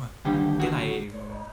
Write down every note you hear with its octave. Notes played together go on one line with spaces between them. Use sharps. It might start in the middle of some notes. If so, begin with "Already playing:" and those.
D#2 D3 G3 G4
F#4